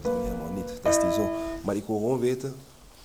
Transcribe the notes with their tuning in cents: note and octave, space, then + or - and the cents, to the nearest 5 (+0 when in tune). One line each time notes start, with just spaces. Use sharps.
A#3 +0 B4 +0
E4 +0 D#5 -40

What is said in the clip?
is dan helemaal niet. Dat is niet zo. Maar ik wil gewoon weten,